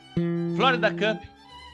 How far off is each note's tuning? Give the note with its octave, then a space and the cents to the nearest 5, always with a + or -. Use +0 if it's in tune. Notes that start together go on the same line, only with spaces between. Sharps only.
F3 -45